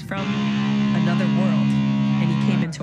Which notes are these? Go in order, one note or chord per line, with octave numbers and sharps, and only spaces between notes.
C#3 G#3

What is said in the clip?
from another world. And he came into